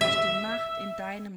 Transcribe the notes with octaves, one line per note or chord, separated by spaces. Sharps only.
E5